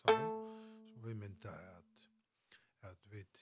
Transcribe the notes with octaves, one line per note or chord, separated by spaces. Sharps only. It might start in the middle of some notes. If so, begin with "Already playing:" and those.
A3 A4